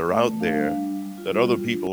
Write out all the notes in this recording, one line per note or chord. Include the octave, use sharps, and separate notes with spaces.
A3
A3
D4 F5
G3
G3
G3
G3
F4
F4
F4
D4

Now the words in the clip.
are out there that other people